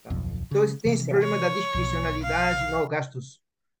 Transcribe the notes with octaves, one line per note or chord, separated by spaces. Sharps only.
D1 B1 F2
C#3
C3 E3
C#5
B1 B2
F5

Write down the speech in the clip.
Tá? Então, tem esse certo. problema da discricionalidade nos gastos